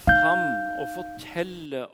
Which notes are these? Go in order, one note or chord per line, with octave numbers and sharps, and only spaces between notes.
D#4 F5 G6